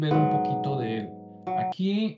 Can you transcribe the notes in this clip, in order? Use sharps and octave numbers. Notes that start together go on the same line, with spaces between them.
G#2 F#3 B3
F#3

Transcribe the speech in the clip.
ver un poquito de él? Aquí